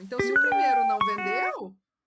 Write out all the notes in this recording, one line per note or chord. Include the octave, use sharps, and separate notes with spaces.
G4
F#6
G5
C#6
F#4